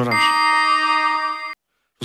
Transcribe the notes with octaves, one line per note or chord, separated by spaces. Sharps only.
D#4 A#5 D6 C7